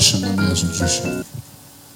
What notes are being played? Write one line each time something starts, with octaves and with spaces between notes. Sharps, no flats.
A#3 B3
E2 E3 G#3 F6 D7
B3 F4 A#4 C5 F#6
B1 F#2 E7